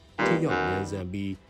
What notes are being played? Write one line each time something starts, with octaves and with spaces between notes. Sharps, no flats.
A#2 D#3 G3 B3
F#2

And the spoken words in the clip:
ထိရောက်မြန်ဆန်ပြီး